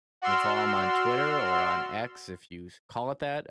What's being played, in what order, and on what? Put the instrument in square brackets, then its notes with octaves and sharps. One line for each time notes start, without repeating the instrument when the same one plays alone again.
[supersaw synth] F#4 D5 C6 E6 F6